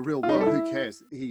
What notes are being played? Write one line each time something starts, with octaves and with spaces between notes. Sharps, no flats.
F4
D#4
G3
A4
E4